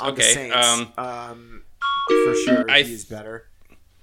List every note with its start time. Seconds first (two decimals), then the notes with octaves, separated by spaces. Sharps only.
1.82 C#6 F6
2.08 D#4 F#4 A#4 D6
2.47 B3 C4 D#5